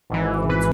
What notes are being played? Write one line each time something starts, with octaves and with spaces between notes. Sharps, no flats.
G#1 G#2 E3
E3 B4